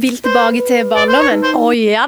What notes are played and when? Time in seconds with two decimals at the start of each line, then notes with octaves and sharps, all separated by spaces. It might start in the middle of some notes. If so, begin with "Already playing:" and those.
0.24 B4 C5
0.59 B4
0.95 B4 D5
1.09 C5
1.20 C#5
1.31 D#4
1.43 C5